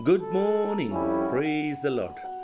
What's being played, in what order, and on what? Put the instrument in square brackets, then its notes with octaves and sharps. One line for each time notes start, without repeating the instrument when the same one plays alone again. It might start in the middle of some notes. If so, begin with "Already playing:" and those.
[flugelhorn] A4
[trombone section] F2 G3 E4 [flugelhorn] C#4